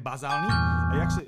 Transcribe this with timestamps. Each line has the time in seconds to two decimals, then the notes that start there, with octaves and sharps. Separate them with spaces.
0.29 G#5 D6 G6
0.49 E2 G2 A#2 C#6 F6 G6
0.94 A1 E2